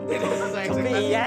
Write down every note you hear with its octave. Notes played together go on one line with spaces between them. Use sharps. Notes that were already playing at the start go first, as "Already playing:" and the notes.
Already playing: G#2 G3 C4 D4
D#4
G3 D4
G#2 C4
D4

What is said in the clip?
Tidak sesuai tapi ekspektasi. iya